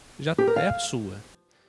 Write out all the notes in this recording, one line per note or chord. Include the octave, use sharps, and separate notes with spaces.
G4
A#4
F5